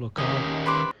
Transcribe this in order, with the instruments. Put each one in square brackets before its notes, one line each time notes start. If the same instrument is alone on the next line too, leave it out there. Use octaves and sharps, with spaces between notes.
[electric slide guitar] D#3 C#4 G4 [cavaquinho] D#5
[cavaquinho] B4 C5 D6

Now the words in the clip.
local